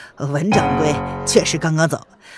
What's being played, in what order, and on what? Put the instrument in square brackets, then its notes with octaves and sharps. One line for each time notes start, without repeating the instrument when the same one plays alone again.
[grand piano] F#1 C#3 F#5 G5 D#7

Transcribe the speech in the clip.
文掌柜确实刚刚走，